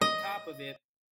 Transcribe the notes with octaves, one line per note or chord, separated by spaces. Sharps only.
D#5